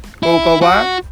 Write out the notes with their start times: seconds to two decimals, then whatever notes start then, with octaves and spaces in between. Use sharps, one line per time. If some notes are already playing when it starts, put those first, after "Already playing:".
0.23 E4
0.62 F#4